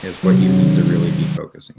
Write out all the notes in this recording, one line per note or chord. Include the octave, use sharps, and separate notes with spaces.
F#3
C3
D3
C3
D#3